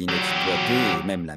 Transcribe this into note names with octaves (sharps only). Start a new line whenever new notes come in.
F#3 G4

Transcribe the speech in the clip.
inexploité et même la